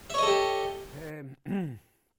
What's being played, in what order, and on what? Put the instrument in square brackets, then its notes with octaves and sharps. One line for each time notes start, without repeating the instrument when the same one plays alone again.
[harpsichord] E5
C#5
D#5
A4
G4